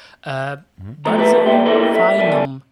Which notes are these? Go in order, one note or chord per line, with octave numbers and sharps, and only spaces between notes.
C#2 G#2 F3 A3 C4 A#5
G4 B4 E5 A5
A#2 A#3 E5 G5 C6
E4 G4 A4 A#4 C#5 D#5
E5
B1 G3 A#4 G#5 A5